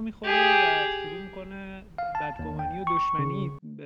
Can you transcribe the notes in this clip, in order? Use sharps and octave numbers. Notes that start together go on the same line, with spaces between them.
G4 G#4
F5
A5
D#2
G5
C#6
C#3